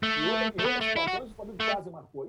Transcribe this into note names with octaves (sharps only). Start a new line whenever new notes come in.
A3
A3
B3
A3
E4
F#4
A3